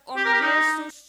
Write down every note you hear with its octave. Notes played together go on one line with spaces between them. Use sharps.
G4
A#4
G4
D#4